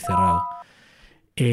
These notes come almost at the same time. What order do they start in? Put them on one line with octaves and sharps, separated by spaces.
F5 E6 B5 D#6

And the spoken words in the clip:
cerrado.